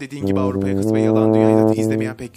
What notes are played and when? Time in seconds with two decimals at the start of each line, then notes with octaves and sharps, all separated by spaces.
0.21 G2
0.52 G2
0.83 A2
1.76 A2